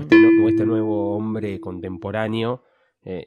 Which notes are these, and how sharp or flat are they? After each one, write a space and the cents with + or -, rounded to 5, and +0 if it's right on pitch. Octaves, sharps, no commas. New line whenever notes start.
E4 +5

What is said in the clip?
este este nuevo hombre contemporáneo, eh,